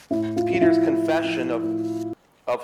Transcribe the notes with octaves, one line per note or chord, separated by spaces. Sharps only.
A2 E4
F4
F3 F4
E4
A2
F3
A2